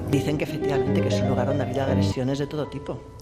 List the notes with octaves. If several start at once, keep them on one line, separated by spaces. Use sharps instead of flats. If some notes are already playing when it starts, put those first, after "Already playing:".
Already playing: G2 D#3 G#3 C4 D#4
G4
F4
D#4
G4
G4
G#2 G3 D4 G#4
C5
D#5
F5
D5
D#5
F5
F5
D5
G2 D#3 G3 D4 D#5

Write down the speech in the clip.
¿no? Dicen que efectivamente que es un lugar donde ha habido agresiones de todo tipo.